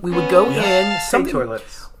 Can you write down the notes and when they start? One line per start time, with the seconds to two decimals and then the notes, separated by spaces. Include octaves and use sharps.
0.11 B3 C#4
0.61 F5 A5